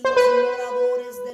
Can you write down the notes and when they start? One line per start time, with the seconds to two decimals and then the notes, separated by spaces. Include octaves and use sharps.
0.05 C5
0.16 B4